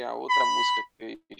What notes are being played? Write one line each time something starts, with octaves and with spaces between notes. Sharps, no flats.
B5